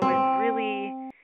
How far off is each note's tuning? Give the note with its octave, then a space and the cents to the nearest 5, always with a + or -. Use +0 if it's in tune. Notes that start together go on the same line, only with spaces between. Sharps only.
C4 +10